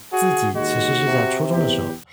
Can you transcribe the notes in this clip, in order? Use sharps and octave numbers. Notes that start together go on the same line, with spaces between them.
F#4 G#4
D#2 G#3 F#4
C3
E2 G4